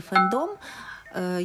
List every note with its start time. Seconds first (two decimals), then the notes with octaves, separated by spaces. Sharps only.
0.15 G5 E6 F#6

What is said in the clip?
фэндом. Э,